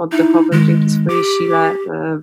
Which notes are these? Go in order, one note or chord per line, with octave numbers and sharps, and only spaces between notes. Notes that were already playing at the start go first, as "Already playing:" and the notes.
D#4 E4
D#3 G#3
G4 D6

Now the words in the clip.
oddechowym, dzięki swojej sile e,